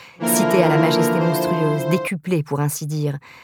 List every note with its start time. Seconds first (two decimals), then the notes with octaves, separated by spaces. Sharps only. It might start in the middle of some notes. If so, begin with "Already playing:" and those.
0.19 D3 E3 F3 A#3 E4 A#4
1.20 C5